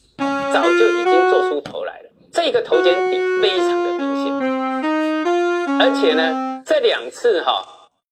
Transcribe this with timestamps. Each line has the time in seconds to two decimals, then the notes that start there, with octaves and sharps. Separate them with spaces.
0.20 C#4
0.63 F4
1.05 F#4
2.73 F#4
3.57 F4
3.99 C#4
4.41 C4
4.83 D#4
5.25 F4
5.67 C#4
6.09 C4